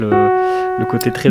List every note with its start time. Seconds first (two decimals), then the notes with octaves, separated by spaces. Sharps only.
0.12 F#4